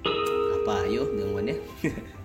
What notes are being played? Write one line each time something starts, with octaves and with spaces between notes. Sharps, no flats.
G#4 A#4 D#6 E6